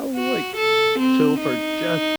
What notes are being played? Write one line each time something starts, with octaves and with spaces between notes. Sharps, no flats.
F#4
A4
C4
D#4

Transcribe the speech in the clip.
we'll like chill for just